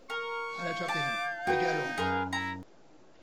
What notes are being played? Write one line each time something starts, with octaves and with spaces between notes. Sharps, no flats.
A#4 C#6
F5 G6
A5 D6
D#4 F#4 B4 G5
F#2 G#4 A#4 B4
E4 A#5